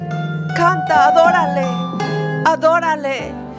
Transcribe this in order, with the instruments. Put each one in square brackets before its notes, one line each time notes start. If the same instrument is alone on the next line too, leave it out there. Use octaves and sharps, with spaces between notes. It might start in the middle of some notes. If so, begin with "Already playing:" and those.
Already playing: [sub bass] D#3 [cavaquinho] F4
[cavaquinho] F5
F#5
F#5
[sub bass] F3 [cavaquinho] G#5
[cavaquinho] D6
[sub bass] F3
[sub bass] D#3 [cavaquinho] G#4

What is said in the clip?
Canta, adórale. Adórale.